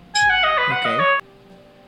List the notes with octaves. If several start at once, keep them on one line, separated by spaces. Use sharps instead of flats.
G#5
F#5
D#5
B4
F#5
D#5
C#5